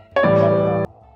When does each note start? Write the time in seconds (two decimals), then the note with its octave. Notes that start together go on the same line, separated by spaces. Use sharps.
0.16 C#5
0.23 A2 E3 G3 D5